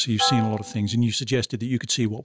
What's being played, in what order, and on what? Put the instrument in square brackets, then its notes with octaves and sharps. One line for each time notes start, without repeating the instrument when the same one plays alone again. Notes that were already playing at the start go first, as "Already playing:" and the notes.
[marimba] B4 F#5 G5 C6 E6 G#6